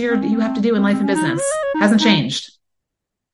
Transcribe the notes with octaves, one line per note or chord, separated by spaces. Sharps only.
C4
C#4
C4
C4
C4
C4
C#4
D#4
E4
C#5
D#5
C#5
D#4
D#4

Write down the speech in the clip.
you're, you have to do in life and business hasn't changed.